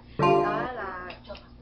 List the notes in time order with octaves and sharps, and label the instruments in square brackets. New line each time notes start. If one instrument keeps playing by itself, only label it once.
[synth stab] D3 G3 D4 F4